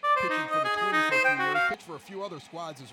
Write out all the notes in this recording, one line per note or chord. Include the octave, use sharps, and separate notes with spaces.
D5
C5
D#4
D#5
G#4
G#4
D#4
C5
G5
F#4
F5